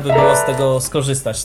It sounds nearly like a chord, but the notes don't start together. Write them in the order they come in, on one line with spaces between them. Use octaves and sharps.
E5 A#5 A4 D5 B4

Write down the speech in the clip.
by było z tego skorzystać.